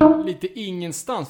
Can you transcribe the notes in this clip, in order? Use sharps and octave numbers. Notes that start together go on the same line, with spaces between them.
D#4 E4